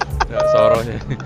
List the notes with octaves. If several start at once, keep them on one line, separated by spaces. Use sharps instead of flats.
D#5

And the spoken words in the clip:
Ya soronya.